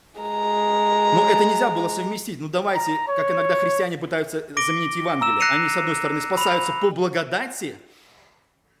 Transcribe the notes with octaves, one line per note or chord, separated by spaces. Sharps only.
G#3 A#5
A#5
C#5
D6 A#6 D7 G7
A#5 E6 E7
F#6 A#6 C7 C#7 D#7 F7
B5 F7